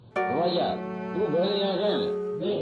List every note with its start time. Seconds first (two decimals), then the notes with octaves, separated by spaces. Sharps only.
0.16 F#3 A3 F#4 A#4 D5
1.81 G#4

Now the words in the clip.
တပည့်ကြအခုဘယ်နေရာခန့်လဲ